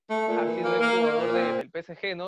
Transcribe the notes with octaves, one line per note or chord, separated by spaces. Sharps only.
A3
A#2
E3
A#3
A#3
A#3
A#2
C4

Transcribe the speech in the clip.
ha sido exjugador de, del PSG, ¿no?